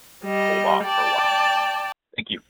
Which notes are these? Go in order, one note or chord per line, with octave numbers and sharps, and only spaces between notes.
G3 D#5
D5 G5 A5